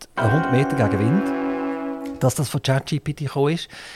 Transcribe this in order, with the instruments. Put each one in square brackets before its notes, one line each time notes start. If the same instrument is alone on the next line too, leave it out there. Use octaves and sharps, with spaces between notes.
[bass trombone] E3 [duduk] C#4 [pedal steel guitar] F#4 C5 G5 [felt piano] E5 B5 F6